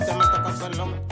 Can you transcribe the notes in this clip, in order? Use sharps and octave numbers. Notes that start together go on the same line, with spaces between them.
D#5
A5
E6